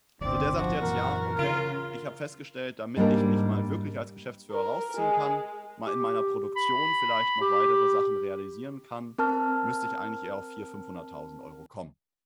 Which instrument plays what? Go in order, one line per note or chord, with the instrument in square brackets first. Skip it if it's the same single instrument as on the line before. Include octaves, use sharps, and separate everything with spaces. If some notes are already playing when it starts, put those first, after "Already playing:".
[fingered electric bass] D1 G1 C3 [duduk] C4 [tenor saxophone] D5
[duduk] F3 [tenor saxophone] F#4
[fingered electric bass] F#2 A#2 E3 [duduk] A#4
[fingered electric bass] C#3 C#4 [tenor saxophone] F4
[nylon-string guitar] G#2 G3 A#3 D4 A#4
[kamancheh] A#4
G#3
[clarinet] G4
B5
G4
[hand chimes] C4 A#4 A5 F6